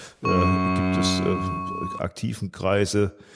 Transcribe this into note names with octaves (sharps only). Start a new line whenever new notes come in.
F#2 C#6